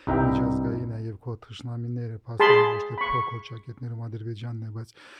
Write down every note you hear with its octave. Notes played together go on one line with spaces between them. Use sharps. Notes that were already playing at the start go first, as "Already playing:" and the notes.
C2 G2 D#4 D#5 E5 G5
G#4 A5 B5 C6
B5 C#6